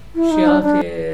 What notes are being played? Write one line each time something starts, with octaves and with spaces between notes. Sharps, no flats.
E4
D#4
D4
D4